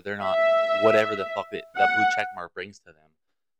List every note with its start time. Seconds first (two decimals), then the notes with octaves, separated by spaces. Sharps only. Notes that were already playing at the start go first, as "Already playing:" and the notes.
0.23 E5
1.77 F#5